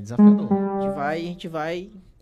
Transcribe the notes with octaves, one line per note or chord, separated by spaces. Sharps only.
G#3
G3